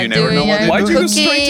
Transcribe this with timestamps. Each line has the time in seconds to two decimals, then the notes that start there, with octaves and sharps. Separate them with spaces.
0.15 E3
0.30 F3
0.44 G#3
0.59 A3
0.73 G#3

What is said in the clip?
You never know what they're Why'd you go straight